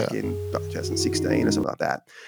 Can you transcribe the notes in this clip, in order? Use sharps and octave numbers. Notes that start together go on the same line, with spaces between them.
F#2 G#4
D#3
F#2 F#4
E4
F#4
D#3 D#4
C#4
D#4
G#3